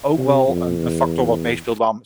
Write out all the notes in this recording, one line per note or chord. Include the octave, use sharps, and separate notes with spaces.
C3
F2
E2